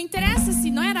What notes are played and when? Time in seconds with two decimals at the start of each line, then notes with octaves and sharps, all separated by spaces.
0.17 F#3
0.26 C4
0.36 A#3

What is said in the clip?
interessa se não era